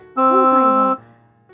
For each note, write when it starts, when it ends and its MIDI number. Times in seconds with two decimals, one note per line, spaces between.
0.17 0.92 60
0.17 0.92 88